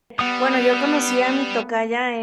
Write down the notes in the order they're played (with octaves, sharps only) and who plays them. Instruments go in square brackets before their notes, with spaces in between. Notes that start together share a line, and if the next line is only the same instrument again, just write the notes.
[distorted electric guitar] G3 [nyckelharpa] B3 [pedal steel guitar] F#5 D#6